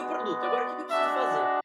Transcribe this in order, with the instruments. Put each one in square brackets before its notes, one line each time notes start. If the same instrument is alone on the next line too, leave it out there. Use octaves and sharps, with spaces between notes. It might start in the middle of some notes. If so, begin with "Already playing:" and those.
Already playing: [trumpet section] G#3 B3 F#4
D5
G#3 D4 F#4 E5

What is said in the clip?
o produto. Agora, o que eu preciso fazer?